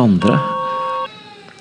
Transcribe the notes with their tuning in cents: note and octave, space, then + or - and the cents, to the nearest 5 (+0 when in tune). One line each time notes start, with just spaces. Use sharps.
C5 +0 A#5 +0 C#6 +0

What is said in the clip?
andre.